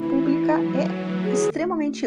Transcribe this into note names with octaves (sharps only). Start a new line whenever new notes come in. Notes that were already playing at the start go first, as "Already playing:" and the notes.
Already playing: E3 E4
F#3
E3
G#4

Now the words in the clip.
pública é extremamente